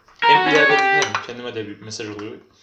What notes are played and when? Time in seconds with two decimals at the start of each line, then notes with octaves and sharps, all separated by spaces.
0.23 A#4
0.35 F#4
0.46 C#4
0.58 C#5
0.70 G4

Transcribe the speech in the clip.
Hem ileride dinlerim. Kendime de bir mesaj oluyor.